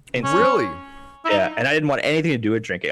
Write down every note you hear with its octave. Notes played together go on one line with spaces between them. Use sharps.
C#4
E4
D#4